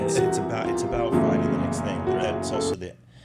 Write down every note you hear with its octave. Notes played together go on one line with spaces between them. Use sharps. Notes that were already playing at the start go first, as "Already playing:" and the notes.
Already playing: E2 C3 E3 G3 A#3
F#4
F4
F#1 E2 C#3 F#3 A3
F#4
A4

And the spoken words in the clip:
It's, it's about it's about finding the next thing, but Right. that's also the